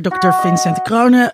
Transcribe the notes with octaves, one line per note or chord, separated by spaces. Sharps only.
F#4
D#5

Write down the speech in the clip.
dokter Vincent Kronen.